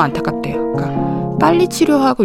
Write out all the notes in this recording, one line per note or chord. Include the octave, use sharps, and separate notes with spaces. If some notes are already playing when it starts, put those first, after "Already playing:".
Already playing: A#3
E4 A#4
A#3
E4 A#4
C#3
F3 G#3 C#4
C#3
F3 G#3 C#4
A#3
F4 G#4